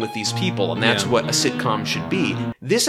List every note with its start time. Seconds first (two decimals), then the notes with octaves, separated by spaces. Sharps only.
0.02 G#5
0.26 A#2
0.77 A4
0.96 D#2
1.24 D#3
1.41 B3
1.63 D#2
1.92 E2
2.12 B2
2.30 A#2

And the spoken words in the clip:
with these people and that's Yeah. what a sitcom should be. This